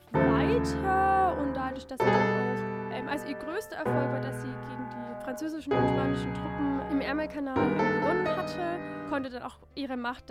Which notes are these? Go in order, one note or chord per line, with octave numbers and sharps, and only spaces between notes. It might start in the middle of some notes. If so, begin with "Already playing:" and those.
D#2 C#3 F3 A3 A4
B2 G3 B3 A4
G#4
A4
B2 G#3 B3
C#2 B2 F#3 G#4
G2 D#3 G#3 B3 A#4
A4
A4
D#5